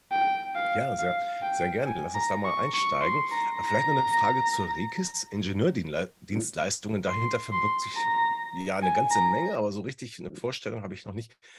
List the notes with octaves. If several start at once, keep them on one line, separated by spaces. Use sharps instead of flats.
G5
F5
F5
G5
G#5
A#5
C#6
C#6
C6
A#5
A#5
C6
C6
A#5
G#5
A#5